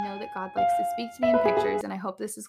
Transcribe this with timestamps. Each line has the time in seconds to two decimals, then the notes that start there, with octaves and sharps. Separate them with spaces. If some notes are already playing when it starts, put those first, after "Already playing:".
Already playing: G#5
0.57 F5
1.23 E5
1.34 B4
1.45 G#4
1.57 G#4